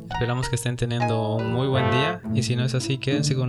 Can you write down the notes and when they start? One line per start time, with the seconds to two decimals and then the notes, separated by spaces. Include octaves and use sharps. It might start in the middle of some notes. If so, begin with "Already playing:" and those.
0.11 F#5 A#5
0.42 A#4
1.00 G#3 D#4 G#5
1.39 G3 B4
1.74 F3 A3